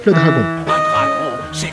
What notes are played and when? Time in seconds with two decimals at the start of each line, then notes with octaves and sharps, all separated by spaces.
0.11 E3
0.67 D#5